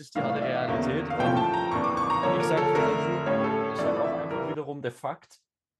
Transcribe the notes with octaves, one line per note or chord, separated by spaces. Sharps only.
A2 E3 A#3 D4 F5
F5
D5
E5
F5
E2 D3 G3 A#3 C#4
F5
A#2 F3 A3 C#4 E4 G5
A5
A#5
F2 E3 A#3 D4 C#6
D6
C#6
A#5
D3 F3 A#3 C#5
A#4
A4
F2 D3 A3 D4 A#4
A2 G3 C#4 C#5
A4
F2 E3 A3 D4 D5
D5
E5
E3 G3 A#4